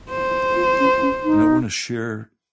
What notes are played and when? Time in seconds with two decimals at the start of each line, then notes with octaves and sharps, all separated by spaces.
0.10 C5
0.56 F4
0.79 C#4
1.01 C#4
1.24 D#4